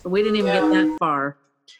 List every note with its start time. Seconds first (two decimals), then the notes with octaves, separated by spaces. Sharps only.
0.18 G#4
0.41 B4
0.60 D#4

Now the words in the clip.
But we didn't even Yeah. get that far.